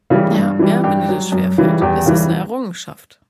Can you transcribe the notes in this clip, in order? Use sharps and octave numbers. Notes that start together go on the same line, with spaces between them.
C#3 E3 G3
G2
E3 G3
G2 G4
F#3
F#2
C#3 E3 G3
E2 G4
C#3 E3 G3